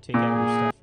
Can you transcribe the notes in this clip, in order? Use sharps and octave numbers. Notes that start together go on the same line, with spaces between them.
A#2 G#4